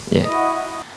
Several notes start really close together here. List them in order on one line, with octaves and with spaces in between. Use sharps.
D#5 E4 F#4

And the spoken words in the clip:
ya.